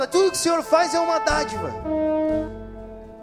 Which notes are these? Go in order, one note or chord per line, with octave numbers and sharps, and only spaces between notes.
C5
A4
D#4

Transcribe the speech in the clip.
dádiva. Tudo que o Senhor faz é uma dádiva.